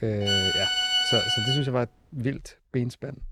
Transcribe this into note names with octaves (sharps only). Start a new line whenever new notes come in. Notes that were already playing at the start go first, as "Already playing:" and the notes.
F#5 F#6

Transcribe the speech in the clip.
Øh, ja. så, så det synes jeg var et vildt benspænd.